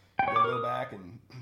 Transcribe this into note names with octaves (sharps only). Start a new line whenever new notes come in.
G5
C#5
D6
A#4
D#6